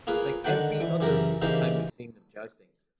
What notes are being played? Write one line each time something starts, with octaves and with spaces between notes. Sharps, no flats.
A#3 F4 G#4 B4
D3 D#3 D4 F#5 G5
E3
F#2 C#3 E3 G4 A#4
C#3 E3 A#3 D#4 G4 C5